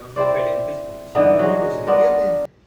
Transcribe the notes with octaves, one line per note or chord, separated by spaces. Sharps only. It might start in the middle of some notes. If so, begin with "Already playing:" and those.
C4 E4 C5 D5
D3 E3 B3 D#4
F#3 G#3
B3 D4 F4 A#4